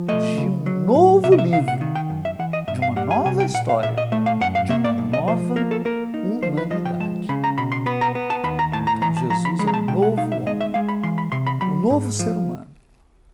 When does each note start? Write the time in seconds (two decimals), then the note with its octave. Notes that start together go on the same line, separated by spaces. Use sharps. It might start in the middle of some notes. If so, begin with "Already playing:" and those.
Already playing: F3
0.08 A3 D#5
0.38 C#3
0.66 F#3
0.95 A2
1.24 C3 E5
1.32 D#5
1.38 E5
1.53 C3 F5
1.68 F#5
1.81 D#3
1.95 G5
2.10 F#2
2.25 E5
2.39 E3 F#5
2.53 D#5
2.67 G2 E5
2.82 F5
2.96 G3 F#5
3.11 G#5
3.25 C3 G#5
3.40 G5
3.54 A#2 F#5
3.69 F5
3.83 A#2 E5
3.98 D#5
4.12 A3 E5
4.26 F5
4.41 F#2 F#5
4.55 F5
4.69 A#3 E5
4.84 D5
4.98 B1
5.13 D#5
5.28 F3 C5
5.56 A#3 A#4
5.71 A4
5.85 A#3 A#4
6.14 D#4
6.42 F3 C5
6.57 B4
6.71 F3 D#5
6.85 G5
7.00 G#3 A5
7.29 C#3 B5
7.44 A#5
7.58 B2 B5
7.72 C6
7.86 B3 B5
8.01 A#5
8.15 B3
8.30 A5
8.44 D#2 B5
8.59 A#5
8.73 A2 A5
8.87 A#5
9.02 E3 A#5
9.17 A5
9.30 F3 A#5
9.45 B5
9.59 G#3 B5
9.67 A#5
9.74 A5
9.88 B2 G5
10.02 F#5
10.17 D#4 F5
10.32 E5
10.46 G#3 D#5
10.61 E5
10.74 G#3 F5
10.89 B5
11.03 E3 C6
11.18 B5
11.32 C3 C6
11.47 B5
11.61 F#3 B5
11.90 G#2
12.19 F3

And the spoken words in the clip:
de um novo livro, de uma nova história, de uma nova humanidade. Então, Jesus é o novo homem, o novo ser humano,